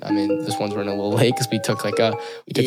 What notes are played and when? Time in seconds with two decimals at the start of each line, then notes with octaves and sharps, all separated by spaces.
0.10 D#4
0.29 B4
0.51 G5
0.71 G#4
0.91 D#5
1.11 B4
1.31 G5
1.52 C#5
1.72 C#6
1.93 A#4
2.13 G#5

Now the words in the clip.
I mean, this one's running a little late because we took like a we took